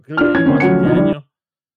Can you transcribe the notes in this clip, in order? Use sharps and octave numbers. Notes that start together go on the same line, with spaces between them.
D4 F4 F6
E3 C#4 G#6
D3 A#3 C4 C#4
D2 F3 F#3 C#4 F#5 C#7
B2 D3 F3 D#4
G3 D4 E4